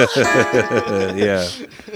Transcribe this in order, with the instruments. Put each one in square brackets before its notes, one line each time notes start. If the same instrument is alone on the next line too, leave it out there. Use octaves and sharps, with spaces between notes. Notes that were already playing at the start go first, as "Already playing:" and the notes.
[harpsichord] E4 [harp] F4 G#4 [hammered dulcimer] D5